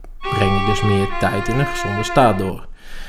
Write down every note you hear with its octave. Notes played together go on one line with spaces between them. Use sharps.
G4 C#6
F4